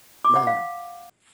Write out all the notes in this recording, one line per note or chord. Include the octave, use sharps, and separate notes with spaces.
D6
F#5
F5